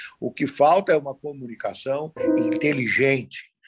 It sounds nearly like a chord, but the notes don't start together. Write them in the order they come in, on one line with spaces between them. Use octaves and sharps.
C5 B4 E4 D#4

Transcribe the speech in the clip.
O que falta é uma comunicação inteligente,